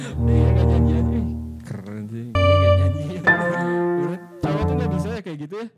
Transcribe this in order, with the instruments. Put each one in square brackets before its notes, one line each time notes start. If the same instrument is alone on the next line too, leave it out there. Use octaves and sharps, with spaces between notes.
[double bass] D#2 A#2
[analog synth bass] F#2 [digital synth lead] D5
[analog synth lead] F3 [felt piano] A6
[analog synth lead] D3 [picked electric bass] D#3
[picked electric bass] F2